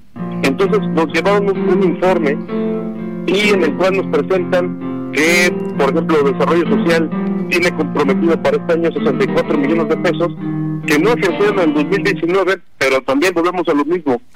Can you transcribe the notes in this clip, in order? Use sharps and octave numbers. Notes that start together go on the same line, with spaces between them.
A#2 F3
A#2 F3 G3
A#2 F3
A2 F3 G3
A2 F3
A2 F3 A3
A2 F3
F2 C3 F3 G3 A#3
F2 C3 F3
F2 C3 F3
F2 C3 F3
A#2 F3 G3
A#2 F3
A#2 F3
A#2 F3 A3
A#2 F3 G3
A#2 F3
A#2 F3 G3
A#2 F3
G2 D#3 A3
A3
G3 A#3
G2 D#3 A3
A#3
A3
G2 D#3
G2 D#3
F2 D#3
F2 D#3 A#3 D4
F2 D#3